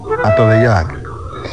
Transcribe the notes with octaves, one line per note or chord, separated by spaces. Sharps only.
A4
B4
E5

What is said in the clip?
a Todellac.